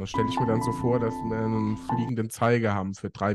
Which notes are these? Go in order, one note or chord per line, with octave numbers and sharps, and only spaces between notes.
F2 B5
A5
D3 F3
B5
F2
D3 F3
F2 B5
D3 F3 A5